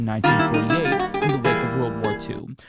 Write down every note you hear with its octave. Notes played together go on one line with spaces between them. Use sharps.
D#3 G3 A#3 F4
E4
D#4
E4
F4
G4
F#4
G4
G#4
G4
E3 G3 A#3 G#4
G#4